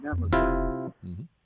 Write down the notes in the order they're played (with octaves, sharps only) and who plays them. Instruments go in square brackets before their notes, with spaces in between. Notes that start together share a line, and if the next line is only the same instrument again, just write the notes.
[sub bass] F2
[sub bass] E1 [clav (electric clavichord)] C3 E4 F4